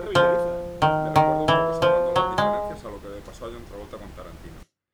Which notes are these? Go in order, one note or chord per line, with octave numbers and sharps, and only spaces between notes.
F3
D#3
D#3
E3
F3
F#3
G#3